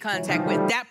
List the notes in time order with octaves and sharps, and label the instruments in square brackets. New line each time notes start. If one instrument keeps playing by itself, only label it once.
[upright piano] E3 F#3
D#3 F3
G3 A3